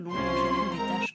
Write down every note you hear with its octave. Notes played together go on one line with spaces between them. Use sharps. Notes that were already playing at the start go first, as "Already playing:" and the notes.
C2 C3 F#3 C#4 F4 C5 C6
G#3 C4 A#4 A#5